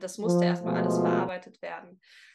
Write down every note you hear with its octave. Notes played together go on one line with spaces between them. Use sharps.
F3
B2 F3 G#3 A3 F4